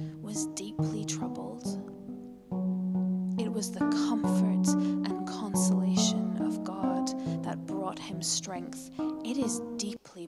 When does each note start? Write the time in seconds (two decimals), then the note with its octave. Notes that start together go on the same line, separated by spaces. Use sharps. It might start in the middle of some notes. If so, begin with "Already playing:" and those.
Already playing: D#3
0.36 D#4
0.79 D#3
1.22 B3
1.65 G3
2.09 B3
2.52 F#3
2.95 F#3
3.38 A#3
3.81 D4
4.24 F#3
4.68 D4
5.10 F#4
5.54 F#3
5.97 A3
6.40 D#4
6.83 C4
7.26 E3
7.69 D#4
8.13 E3
8.56 C4
8.99 D#4
9.42 A#3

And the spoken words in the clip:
was deeply troubled it was the comfort and consolation of God that brought him strength. It is deeply